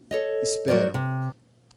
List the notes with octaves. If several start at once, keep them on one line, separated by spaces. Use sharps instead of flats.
A4 C#5 D#5
F#3 F#4 A#4 C5 D5
C3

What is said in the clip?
esperam.